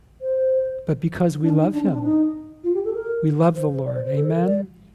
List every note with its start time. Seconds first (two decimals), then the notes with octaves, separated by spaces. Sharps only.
0.21 C5
1.42 D4
1.58 D#4
1.73 D4
1.83 C4
1.93 D4
2.03 D#4
2.64 F4
2.74 G4
2.85 A4
2.95 A#4
3.56 C5
3.85 D5
3.95 C5
4.06 C5
4.16 A4
4.31 A#4
4.46 D5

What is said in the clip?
but because we love Him. We love the Lord. Amen?